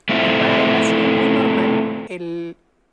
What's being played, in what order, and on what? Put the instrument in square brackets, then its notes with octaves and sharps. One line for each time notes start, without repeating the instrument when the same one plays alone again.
[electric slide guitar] A3 C4 E4 F4